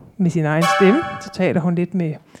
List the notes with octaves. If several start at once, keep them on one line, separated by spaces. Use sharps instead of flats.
D5 G5 C#6 E6 F#6 G#6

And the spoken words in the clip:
med sin egen stemme. Så taler hun lidt med